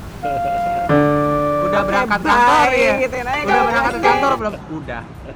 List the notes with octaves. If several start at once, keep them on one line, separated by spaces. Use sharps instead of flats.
F5
D3 D5
D5
G4 G#5 D6
A#5
F5
G4 G#4 D5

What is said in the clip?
Ya udah. Udah Oke, berangkat bye, kantor ya gitu ya, udah berangkat ke kantor belum udah